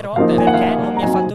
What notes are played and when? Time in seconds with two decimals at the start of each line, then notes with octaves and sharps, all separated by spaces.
0.16 F3 A#3 D#4 F5
0.38 G#5
0.47 F#5
0.54 F5
0.63 F#5
0.97 A#5
1.02 F#3 C4 D#4 G#5
1.14 G#5